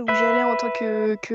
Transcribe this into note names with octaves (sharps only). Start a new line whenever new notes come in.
B4 E5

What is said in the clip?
où j'allais en tant que, que